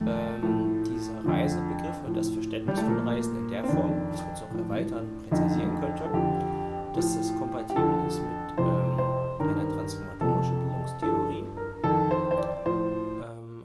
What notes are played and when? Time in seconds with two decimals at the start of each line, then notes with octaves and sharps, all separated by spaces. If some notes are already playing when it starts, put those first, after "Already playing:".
Already playing: F2 D#3 A3
0.43 A2 F3 A3
1.24 F2 D3 F3
2.06 A2 F3
2.68 G3
2.77 A3
2.87 A#2 F3 A#3
3.63 C4
3.68 F2 D#3 D4
4.50 A2 F3
5.31 F2 D3 F3 D#4
6.05 A4
6.13 F2 D3 F3 G4
6.95 A2 F3
7.70 G4
7.76 F2 D3 F3 A4
8.58 F2 C3 F3 C5
8.98 C5
9.40 G2 D#3 A#4
10.21 F2 C3 F3 A4
11.02 G2 F3 A4
11.57 A#4
11.84 F2 D#3 A4
12.11 C5
12.31 C5
12.38 D5
12.65 A2 F3 C5